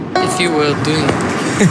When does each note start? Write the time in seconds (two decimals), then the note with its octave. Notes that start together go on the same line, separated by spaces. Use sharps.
0.15 F#4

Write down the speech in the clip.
if you were doing it,